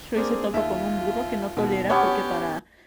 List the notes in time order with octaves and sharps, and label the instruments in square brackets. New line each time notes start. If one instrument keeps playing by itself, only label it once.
[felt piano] A#3 C4 D4 [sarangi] G#4
[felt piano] D#2 E5 [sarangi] F4
[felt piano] D#2 B2
[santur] B3 C#4 D4 [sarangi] G4 [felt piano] C#5